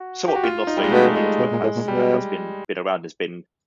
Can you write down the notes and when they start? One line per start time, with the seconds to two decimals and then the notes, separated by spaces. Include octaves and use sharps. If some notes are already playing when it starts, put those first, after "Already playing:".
Already playing: F#4
0.28 G4
0.35 F#4
0.44 F4
0.67 D#4
0.77 G3
0.84 G#3
0.91 B2 A3
1.16 G#3
1.39 B2
1.52 A#2
1.63 A2
1.76 A#2
1.88 B2 G3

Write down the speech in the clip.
somewhat been lost over the years, but has but has been been around has been